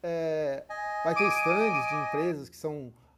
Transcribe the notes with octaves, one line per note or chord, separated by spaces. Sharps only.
D#5 G#5
D6 D7 D#7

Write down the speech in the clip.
É, vai ter stands de empresas que são